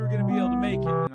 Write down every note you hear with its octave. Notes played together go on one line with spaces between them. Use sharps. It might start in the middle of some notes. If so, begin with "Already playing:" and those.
Already playing: B2
G3
B3
C2
C3
E3